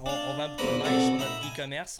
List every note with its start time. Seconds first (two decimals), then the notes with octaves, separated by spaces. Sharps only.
0.06 D4 F5
0.58 E2 F3 A#3 A#4 B4 B5
0.84 C3 G3 F#4 A4
1.19 D#4 E5 B5
1.43 G#5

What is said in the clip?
On, on vend beaucoup de linge sur notre e-commerce.